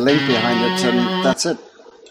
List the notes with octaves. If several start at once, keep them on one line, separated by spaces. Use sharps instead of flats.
C#3
F#3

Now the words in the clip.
link behind it, and that's it.